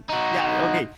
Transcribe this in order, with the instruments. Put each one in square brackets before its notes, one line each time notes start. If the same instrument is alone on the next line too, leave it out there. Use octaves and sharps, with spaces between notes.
[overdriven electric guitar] D#4 F#4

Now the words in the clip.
ya, ok.